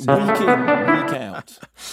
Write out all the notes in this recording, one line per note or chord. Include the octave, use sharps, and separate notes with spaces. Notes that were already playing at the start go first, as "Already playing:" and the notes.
C#3
A3
B3
D4
E4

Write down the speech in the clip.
Week in, week out.